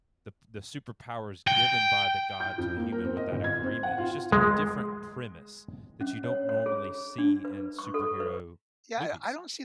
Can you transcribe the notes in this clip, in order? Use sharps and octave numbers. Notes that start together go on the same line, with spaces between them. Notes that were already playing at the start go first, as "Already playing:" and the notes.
G5
G6
F2
A#3
A#4
C4
D#5
G1
G#6
C4
F#5
F4
G#3
C#4
C#5
C#5
G#4
D4
B4
C#6
A4
B4